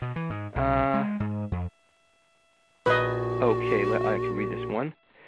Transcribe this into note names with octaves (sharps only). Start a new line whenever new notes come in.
B2
E3
G#2
B1
G#3
G#2
F2
A#1 F#4 B4 D#5 G#6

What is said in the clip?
Uh, okay, I can read this one.